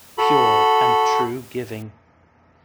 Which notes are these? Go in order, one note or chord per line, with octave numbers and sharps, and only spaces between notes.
F#4 A4 B5